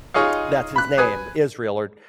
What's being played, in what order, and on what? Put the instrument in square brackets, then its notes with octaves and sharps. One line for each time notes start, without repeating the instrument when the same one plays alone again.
[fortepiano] D#4 F4 G#4 C#5 D#5 F5
B5 F#6
B4 G#5 D#6 F#6